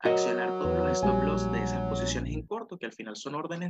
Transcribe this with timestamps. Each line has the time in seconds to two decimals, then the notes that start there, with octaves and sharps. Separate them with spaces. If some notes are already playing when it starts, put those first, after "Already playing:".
0.05 F#3 F#4 A#4 D#5
0.64 E2 B4
1.03 A#1 G3 G#5